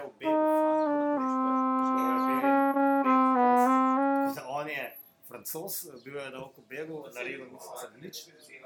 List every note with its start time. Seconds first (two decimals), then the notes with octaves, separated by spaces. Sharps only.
0.25 D#4
0.86 D4
1.18 C4
2.42 C#4
2.74 C#4
3.04 C4
3.36 B3
3.66 C4
3.97 C#4